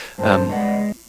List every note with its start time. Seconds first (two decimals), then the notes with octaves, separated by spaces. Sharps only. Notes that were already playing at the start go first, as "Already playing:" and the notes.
0.18 G2 A#2 D3 A4 C5 A5
0.49 C#3 G#3 B3 D5 D#5 F#5